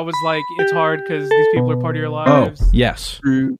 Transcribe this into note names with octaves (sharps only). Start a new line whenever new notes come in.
B5
G4
A4
B2
C4